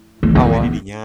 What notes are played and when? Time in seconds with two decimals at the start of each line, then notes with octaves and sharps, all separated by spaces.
0.23 A3
0.29 E3
0.35 B3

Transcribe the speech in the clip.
awal. gawe di dinya.